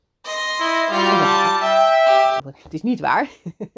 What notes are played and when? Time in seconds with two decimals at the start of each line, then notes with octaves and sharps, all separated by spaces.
0.25 D#5 C6
0.60 E4
0.90 G3 F4 F#4
1.21 A5
1.62 E5 G5
2.06 G4